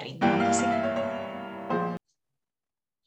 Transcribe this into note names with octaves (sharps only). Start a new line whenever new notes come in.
G2 E3 G3 A#3 G5
F5
F5
E5
C#5
C#5
A#2 F3 G#3 C5